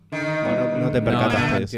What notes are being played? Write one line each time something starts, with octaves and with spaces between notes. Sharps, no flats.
D3 D#3
G3 B3 E4
D3
G3 B3 E4
A#3
D3 A3